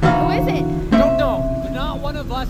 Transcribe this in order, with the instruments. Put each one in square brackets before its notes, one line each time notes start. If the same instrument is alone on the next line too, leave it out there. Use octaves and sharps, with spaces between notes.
[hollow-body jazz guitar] D3 E3 D#4 F#4 F5
C4 C#4 E5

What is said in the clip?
Who is it? Don't know. Not one of us.